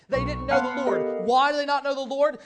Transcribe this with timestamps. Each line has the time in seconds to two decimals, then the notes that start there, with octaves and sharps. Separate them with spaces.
0.12 B1 C#6
0.51 B3 F5 F#5 A5 C6 F#6
0.86 G4 A4 A#4 D#5